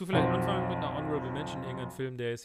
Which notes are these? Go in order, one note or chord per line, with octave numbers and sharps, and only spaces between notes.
B1 F2 C4 F#4